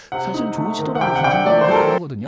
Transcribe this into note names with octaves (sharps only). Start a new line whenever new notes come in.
C3 F#5
D#4
A3
D#3
F#5
C3 G5
F#5
D4 G5
F#5
A3 D5
C5
F#3 A4
A#4